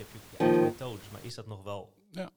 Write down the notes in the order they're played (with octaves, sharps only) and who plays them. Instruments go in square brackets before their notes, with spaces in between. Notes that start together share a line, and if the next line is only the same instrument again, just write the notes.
[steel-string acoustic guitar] D#2 D#3 F3